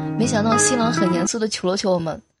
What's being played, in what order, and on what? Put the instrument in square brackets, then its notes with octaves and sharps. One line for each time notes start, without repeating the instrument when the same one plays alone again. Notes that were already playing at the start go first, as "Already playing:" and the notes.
Already playing: [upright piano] D#3 C#4
G#2
[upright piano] D#4 [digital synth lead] G#4
[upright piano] E3
[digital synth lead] E4
[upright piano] B3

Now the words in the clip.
没想到新郎很严肃的求了求我们，